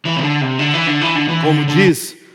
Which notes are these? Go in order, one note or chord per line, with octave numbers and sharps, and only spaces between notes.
E3
C3
D3
C3
D3
E3
D3
E3
D3
E3
D3
D3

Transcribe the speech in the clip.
Como diz